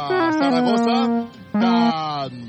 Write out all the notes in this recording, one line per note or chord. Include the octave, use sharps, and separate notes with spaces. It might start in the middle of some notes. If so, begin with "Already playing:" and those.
F#4
E4
D#4
C#4
B3
A#3
G#3
A#3